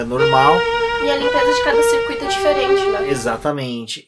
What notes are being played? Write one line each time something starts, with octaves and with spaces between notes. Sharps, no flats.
A#4
B4
A#4
G4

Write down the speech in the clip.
é normal. E a limpeza de cada circuito é diferente, né? Exatamente.